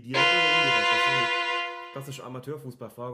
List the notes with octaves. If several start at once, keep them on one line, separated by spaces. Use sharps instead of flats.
F4 B4